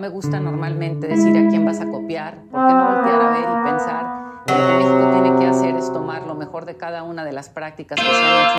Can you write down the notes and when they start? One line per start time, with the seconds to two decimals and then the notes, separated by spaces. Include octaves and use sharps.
0.24 D3
1.11 G#3 E4
2.53 C4
2.81 B3
3.02 A#3
3.34 A#3
3.59 B3
4.48 C3 F#3
7.98 A#3 F4 C5 E6